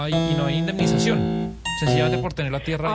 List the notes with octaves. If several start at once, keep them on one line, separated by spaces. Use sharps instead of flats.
E3
A1
A#5
B2